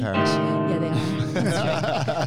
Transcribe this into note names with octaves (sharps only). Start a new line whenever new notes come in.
C#2 A2 D#3 A3 G4 C5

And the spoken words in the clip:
Paris. Yeah, they are. That's.